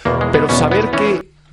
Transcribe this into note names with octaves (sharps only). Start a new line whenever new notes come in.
E2 B2 A#3
G#3
B3
E2 B2 C#4
B3
E3 C#4